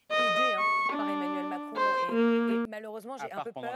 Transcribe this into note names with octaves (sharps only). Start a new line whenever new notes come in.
D#5
C#6
D4
C5
A#3